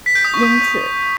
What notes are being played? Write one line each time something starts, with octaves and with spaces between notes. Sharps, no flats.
B6
G6
D#6
C#6
D#6